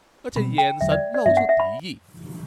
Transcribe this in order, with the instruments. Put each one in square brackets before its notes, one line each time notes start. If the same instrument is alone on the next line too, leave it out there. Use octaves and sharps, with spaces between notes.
[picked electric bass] B2 G3 C4 [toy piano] B5
[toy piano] G5
[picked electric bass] E2 D3 F#3 [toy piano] E5
[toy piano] D5
D5
[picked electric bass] G2 E3 B3 D4 [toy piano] E5
[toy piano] F#5
E5
B5